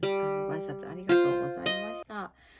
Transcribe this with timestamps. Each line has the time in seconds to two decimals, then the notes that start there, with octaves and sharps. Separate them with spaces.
0.03 G3
1.09 F4 C5
1.66 D#5